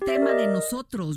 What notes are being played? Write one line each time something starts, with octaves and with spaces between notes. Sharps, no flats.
G4
E5
D5
A#4
D#5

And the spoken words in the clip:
tema de nosotros,